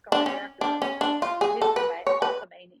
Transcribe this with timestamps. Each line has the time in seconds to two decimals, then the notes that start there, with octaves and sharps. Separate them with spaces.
0.12 D4
0.26 C#4
0.61 D4
0.82 C#4
1.01 D4
1.22 F4
1.41 G#4
1.62 A4
1.76 B4
2.07 C#5
2.22 B4